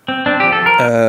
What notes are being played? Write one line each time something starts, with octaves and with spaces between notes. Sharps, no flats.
C4
C4 D4
F3 G4
A4
F3 A#4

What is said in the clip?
Eh,